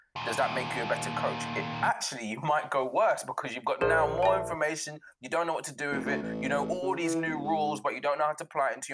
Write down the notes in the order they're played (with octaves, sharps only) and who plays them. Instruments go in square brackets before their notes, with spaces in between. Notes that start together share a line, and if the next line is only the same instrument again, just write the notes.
[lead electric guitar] D#2 A#2
[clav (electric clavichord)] A#1 F3 [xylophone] G#4 C5
[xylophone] E5 A5
[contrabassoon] F1
D2
A1
C#3
E3
E1
G#2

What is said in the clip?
does that make you a better coach? It actually you might go worse because you've got now more information. You don't know what to do with it. You know all these new rules, but you don't know how to apply it into